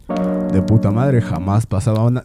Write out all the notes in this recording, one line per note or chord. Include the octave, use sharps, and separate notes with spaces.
F#3 A#3 D4 C#5 D#5 F5